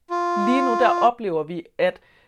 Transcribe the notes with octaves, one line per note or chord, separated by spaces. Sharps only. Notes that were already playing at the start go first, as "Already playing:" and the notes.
F4